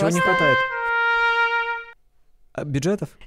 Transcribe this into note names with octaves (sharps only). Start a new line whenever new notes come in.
C5
A#4